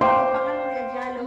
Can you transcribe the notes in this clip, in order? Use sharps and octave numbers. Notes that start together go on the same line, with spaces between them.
C5 F5 G5 C6 D6